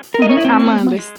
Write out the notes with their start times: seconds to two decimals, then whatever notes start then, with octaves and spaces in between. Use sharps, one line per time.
0.14 A#4
0.22 D#5
0.29 C#5
0.37 E4
0.45 C4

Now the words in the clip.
Uhum. Amanda, Mas...